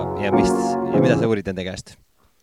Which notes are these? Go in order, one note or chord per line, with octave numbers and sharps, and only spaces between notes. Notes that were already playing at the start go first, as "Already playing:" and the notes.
Already playing: F#2 C#3 F#3 B3 E4
F#3 A#3 C#4 F4
C#3 E3 G#3 C4 E4